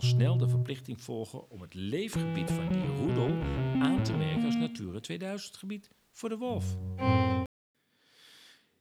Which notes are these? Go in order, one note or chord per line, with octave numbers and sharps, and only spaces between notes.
B2
E3
E3
F#3
C#3
B2
E3
C#2
C3
C4
A2
D#3
A#3
F#2
F#2 A2 C4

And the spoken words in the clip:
snel de verplichting volgen om het leefgebied van die roedel aan te merken als Natura 2000 gebied voor de wolf.